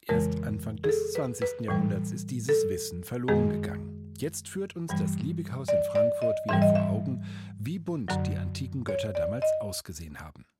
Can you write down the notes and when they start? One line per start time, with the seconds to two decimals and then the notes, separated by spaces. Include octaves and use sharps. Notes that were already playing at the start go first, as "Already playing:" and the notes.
0.09 F2 C#3 E3 G#3 A#4
0.84 G#4
0.89 A4
1.15 B4
1.42 B4
1.68 A2 E3 G3
2.49 A4
3.28 F#2 D#3 G#3 G#4
4.89 G2 E3 G3
5.68 D5
5.95 D5
6.22 D#5
6.49 G#2 E3 G3 E5
6.62 D#5
6.75 E5
8.08 F#2 D3 F#3
8.89 C#5
9.15 D5
9.42 D#5